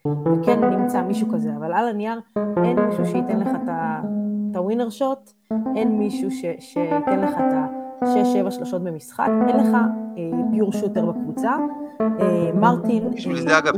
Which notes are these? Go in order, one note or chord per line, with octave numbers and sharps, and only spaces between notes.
D3
E3
G#3
B3
B3
B3
A3
G#3
F3
G#3
F3
B3
A3
C4
B3
A3
G#3
A3
C4
B3
C4
C4
D4
D4
C4
D4
C4
B3
A3
B3
A3
B3
A3
G#3
G#3
A3
B3
C4
D4
A3
G#3
E3
G#3
F3
A3
B3
C4
D4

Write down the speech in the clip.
וכן נמצא מישהו כזה, אבל על הנייר אין מישהו שייתן לך את הווינר שוט, אין מישהו ש, שייתן לך את ה-6-7 שלושות במשחק, אין לך אה, פיור שוטר בקבוצה. אה, מרטין... בשביל אה, זה אגב,